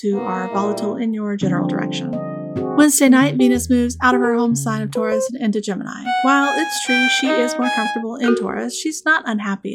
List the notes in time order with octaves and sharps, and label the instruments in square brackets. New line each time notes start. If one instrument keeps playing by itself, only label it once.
[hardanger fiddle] A#3 [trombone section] B3
[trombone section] A#2 G3 E4
[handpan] D3 F3 G3 C4 D4
D#5
C4 F#4 G#4
[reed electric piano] A#3
D3
G4
E2
G4
A#4
C#3
B4
C5
[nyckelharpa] F#5
G#5
G5
D#4
G#5
[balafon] F#4 A4 A#4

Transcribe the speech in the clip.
who are volatile in your general direction. Wednesday night, Venus moves out of her home sign of Taurus and into Gemini. While it's true she is more comfortable in Taurus, she's not unhappy